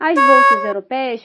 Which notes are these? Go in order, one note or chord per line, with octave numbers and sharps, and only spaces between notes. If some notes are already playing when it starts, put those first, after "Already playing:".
C#5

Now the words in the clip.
As bolsas europeias